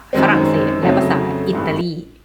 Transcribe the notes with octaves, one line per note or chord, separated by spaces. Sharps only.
F#2 D#3 G#3 C4
F2 C#3 F#3 A3
G#1 G2 E3